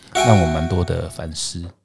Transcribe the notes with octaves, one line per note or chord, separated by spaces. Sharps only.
F#4 E5 G5 G#5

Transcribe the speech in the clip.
让我蛮多的反思。